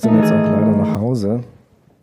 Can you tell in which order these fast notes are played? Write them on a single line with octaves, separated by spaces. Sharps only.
A3 D#4 E3 D#3 G#4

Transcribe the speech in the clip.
dann jetzt auch leider nach Hause.